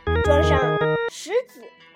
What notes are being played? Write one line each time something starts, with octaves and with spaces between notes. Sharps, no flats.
E2 G#4
A#4
E2 G#4
D#3
D#3
D#3 A#4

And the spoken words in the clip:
装上石子，